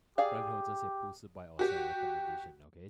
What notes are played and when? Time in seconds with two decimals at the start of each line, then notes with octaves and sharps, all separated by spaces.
0.18 G4 G#4 D5 F5
1.59 F#4 G4 G5